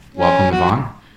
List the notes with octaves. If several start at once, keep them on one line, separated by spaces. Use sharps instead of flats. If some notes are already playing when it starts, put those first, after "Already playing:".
C#4
F#4